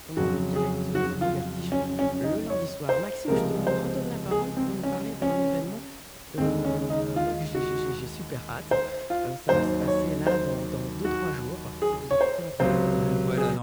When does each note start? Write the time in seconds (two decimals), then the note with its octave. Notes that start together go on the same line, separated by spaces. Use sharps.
0.17 F2 C#3 F#3 F#4
0.56 G#4
0.95 F#4
1.21 F4
1.72 C#4
1.99 C#4
2.24 D#4
2.50 C#5
2.89 C5
3.28 C#2 C3 F3 G#3 A#4
3.67 C5
4.31 G#4
4.57 C4
4.83 C#4
5.22 C#4
6.38 D#2 D#3 G#3 C4
6.65 C#4
6.90 D#4
7.16 F4
7.55 F#4
8.71 C5
9.10 F4
9.49 D#2 D#3 F#3 C5
9.88 C#5
10.27 C5
11.05 F#4
11.82 G#4
12.11 C#5
12.21 C5
12.60 C#2 C3 F#3 C5
13.38 G#4